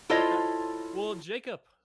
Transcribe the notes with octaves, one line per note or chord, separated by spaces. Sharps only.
E4 F4 A4 C5 C#5 D#5